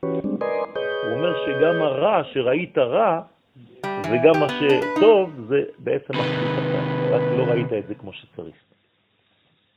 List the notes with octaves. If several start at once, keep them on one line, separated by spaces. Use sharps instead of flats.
E3 C#4 F#4 G4 B4 C#5
G3 G#3 C4 D4
A#4 B4 D5 D#5 G#5 C6
G#4 B4 C#5 D#5 G6
G3
E3
G4
B3
D4
B4
D#4
C3 D#3 B4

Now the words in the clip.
הוא אומר שגם הרע, שראית רע, וגם מה שטוב, זה בעצם אחדות אחת. רק לא ראית את זה כמו שצריך.